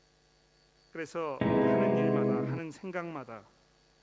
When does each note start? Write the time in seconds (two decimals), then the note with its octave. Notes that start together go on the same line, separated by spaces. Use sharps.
1.41 C3 G#3 B3 D#4 E4